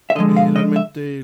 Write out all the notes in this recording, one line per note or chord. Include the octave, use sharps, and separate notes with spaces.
E5
D3 F3 G#3 D#5
F5
D#5
E5